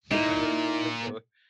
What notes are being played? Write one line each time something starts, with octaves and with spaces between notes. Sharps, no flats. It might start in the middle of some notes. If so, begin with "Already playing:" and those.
A#2 D#4 E4 A#4